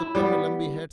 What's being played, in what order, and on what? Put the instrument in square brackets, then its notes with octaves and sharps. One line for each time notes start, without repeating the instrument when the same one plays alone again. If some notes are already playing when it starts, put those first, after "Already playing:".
Already playing: [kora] E4
G3 B3